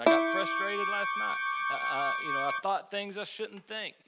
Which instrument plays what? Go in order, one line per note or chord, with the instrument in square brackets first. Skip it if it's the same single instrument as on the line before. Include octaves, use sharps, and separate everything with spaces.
[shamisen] E4 [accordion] C#6 D6 G6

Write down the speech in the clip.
I got frustrated last night. Uh, uh, you know, I thought things I shouldn't think.